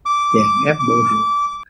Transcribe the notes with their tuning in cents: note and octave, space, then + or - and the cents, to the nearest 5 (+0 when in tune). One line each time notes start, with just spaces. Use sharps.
D6 -10
D6 -20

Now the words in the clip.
chèn ép bộ ruột.